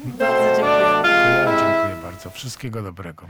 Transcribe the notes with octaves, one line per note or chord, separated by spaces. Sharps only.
B2 A3 C4 C5
D4 D5
C3 G#3 F4 F5
E4 E5